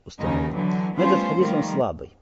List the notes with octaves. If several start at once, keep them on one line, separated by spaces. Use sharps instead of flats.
D#2 C#3 D#4
D3 E3 F#3
G3 A3 B3 C#4 F4 C5
D#3 F3 G3 A3 A#3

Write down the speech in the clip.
установил. Но этот хадис, он слабый.